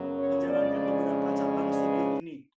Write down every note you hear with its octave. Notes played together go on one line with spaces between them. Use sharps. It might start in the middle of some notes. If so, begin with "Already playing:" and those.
Already playing: F#2 C#3 F#3 B3
C#5
F2 C#3 G#3 D4 D5
C#5
B4